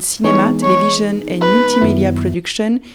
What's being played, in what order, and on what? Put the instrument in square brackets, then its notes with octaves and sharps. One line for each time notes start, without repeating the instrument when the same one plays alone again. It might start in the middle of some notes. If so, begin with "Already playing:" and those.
[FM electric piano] E3 G#3 B3 D#4 G#4 [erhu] C#5
[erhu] C#5
B4
[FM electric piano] F#2 D#3 F#3 B3 E4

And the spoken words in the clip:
cinema, television, and multimedia production